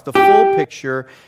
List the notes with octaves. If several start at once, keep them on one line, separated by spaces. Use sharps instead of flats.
G4